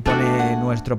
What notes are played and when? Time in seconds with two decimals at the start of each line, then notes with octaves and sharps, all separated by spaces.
0.06 A3 D4 F#4 G5 A5
0.39 F#5 G#5